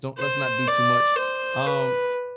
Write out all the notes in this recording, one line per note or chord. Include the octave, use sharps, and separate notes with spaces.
C5
D5
C5
B4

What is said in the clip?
Don't let's not do too much. Um,